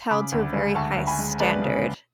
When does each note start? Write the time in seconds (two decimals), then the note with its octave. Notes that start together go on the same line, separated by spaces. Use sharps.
0.11 C#3 B5 D6
0.32 D2
0.54 G#3
0.75 D2 A5 C#6
0.97 D2
1.07 G#5 B5
1.19 G#3
1.40 G#3 B4 D5
1.62 C#3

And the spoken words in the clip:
held to a very high standard.